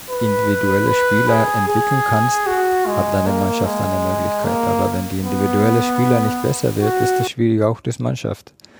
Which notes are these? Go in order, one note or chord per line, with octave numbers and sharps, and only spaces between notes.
B4
B4
G#4
G#4
F#4
G#3
A#3
G#3
A#3
B3
F#4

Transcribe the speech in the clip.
individuelle Spieler entwickeln kannst, hat deine Mannschaft eine Möglichkeit. Aber wenn die individuelle Spieler nicht besser wird, ist es schwierig, auch das Mannschaft